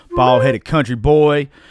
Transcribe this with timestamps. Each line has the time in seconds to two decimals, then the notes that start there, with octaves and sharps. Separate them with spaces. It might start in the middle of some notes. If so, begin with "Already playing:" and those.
0.11 F4
0.27 C5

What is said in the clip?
Bald headed country boy.